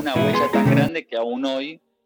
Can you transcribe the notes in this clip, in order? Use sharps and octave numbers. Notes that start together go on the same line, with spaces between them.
G#2 B2 E3 D#4 E4
B3 G#4 C6
G#3 B3 E4 G#4 A#5
C3 D#3 A3 C#4